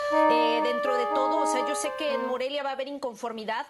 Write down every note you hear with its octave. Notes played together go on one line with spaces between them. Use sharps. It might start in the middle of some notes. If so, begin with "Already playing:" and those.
Already playing: D5
D#4
D5
D5
G#4
D#4
G#4
D5
C5
A#3